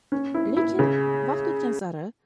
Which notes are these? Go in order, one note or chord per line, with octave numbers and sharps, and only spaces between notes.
C#4
E4
E4
C#3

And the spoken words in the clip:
lekin vaqt o'tgan sari